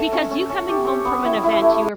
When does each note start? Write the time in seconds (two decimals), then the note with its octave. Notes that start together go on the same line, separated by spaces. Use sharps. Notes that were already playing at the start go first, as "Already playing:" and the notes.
Already playing: F#4 A4 E5
0.12 C#4
0.31 C#4
0.49 C#4
0.69 G4
0.87 C#5
1.05 B3
1.25 E4
1.43 E4
1.62 A3